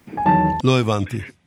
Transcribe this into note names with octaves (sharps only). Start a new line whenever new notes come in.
G#5
E2 D#3 F#3 A5